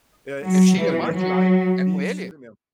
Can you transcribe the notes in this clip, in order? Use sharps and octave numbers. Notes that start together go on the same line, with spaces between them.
F#3
E3
F#3